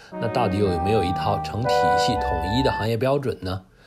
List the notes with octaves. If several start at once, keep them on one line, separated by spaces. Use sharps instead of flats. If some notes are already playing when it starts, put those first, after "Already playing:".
F#3 D#4
D#2 G4
B4 D5 F#5
C2 A5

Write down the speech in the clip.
那到底有没有一套成体系、统一的行业标准呢？